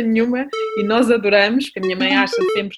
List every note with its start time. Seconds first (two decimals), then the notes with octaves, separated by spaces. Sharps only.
0.53 A4
1.83 F#4
2.00 C4
2.10 C#4
2.16 C4
2.33 A#4
2.41 F#4
2.49 A4